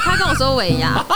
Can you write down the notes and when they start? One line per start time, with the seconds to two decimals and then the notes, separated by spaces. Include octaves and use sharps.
0.07 E1
0.25 G1
0.68 D#2 C3 A3 B3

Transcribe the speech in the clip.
他跟我说尾牙，